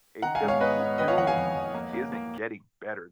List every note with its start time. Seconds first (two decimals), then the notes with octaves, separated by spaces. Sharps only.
0.22 D#3 F#5 A#5
0.35 F5 G#5
0.42 G#2
0.48 C#5 F5
0.60 B3 B4 D#5
0.79 B3
0.98 D#3 B4 D#5
1.08 C#5 F5
1.18 F2 D#5 F#5
1.27 F5 G#5
1.37 F2
1.55 F2
1.74 A#3
1.93 A#3
2.12 A#3